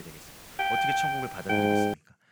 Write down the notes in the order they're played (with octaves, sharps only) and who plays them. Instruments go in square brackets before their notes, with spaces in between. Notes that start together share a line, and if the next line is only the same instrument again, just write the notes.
[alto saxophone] G5
[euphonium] G#2 [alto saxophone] G5